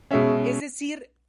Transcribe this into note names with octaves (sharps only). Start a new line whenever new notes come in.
B2 G#3 C#4 E5